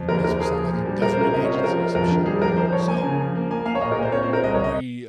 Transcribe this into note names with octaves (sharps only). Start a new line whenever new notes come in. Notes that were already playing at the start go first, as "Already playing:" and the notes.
Already playing: F2
D#2 A#4
D#2 A#4
F3 G#4
F3
A#2
G3
F4 A#4
C5
C#4 A#4
C3 D#5
F4 C#5
C5
F3 A#4
F4
F2 A#4
D#3
G3 G#4
F2 A#4
F3 C5
F3 C#5
A#3 G#5
C#3
F3
A#3
A#3 G#5
A#3 F5
C#5
A#2 D#5
A#4
A#2
C5
C4 C#5
C5
C4
A#4
C2 D#5
C#5
D#5